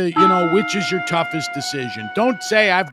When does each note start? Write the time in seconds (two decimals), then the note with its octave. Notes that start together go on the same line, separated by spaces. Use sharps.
0.16 D#4 F5 E6
1.63 F#5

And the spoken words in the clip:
you know, which is your toughest decision. Don't say, I've